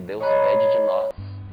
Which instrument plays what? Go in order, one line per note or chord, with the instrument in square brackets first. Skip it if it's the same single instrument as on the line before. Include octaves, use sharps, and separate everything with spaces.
[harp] C#5 D#5 G#5 A#5 B5 F#6